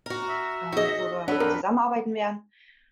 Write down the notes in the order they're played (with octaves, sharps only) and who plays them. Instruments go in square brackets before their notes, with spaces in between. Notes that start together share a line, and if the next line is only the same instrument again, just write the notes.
[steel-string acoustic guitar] F#4 A#4
[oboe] E5
[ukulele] D#4 G#4 [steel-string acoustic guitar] F#4 D#5
[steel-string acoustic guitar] F#3 [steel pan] D4 [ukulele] A4 F#5 [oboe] B4
[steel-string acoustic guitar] F2 [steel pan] A#4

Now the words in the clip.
äh, wo wir zusammenarbeiten werden,